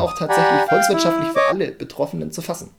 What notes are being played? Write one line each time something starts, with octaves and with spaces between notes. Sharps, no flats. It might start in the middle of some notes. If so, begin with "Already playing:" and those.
D#6
G4 D5 F#5 G#5 A#5 B5
F5 G5
E4
C#5 D#5 D6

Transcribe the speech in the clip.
auch tatsächlich volkswirtschaftlich für alle Betroffenen zu fassen.